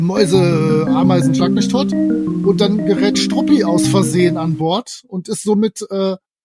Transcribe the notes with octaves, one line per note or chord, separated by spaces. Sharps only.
C#4
C#3
G3
A#3
C4
C#3
C4
G3
A#3
G3
D#4
A#3
F3
F3
A#3
D#4
C4
G3
D#4
G3
D#4
C3
A#3
D#4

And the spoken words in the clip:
Mäuse, Ameisen, schlag mich tot. Und dann gerät Struppi aus Versehen an Bord und ist somit äh,